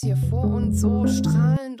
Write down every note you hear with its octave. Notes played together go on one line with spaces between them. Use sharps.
C3
F2
G#3
F2
G#3
C4
D#3